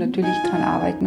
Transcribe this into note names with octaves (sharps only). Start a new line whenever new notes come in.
D#4 G#5
D#4
F4
D#4 G#5